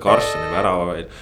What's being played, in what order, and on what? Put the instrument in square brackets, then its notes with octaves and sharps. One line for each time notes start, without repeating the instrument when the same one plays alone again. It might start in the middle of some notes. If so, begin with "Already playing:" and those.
[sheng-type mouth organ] A4 D#5 [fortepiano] D5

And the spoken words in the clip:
Karlssoni värava veel.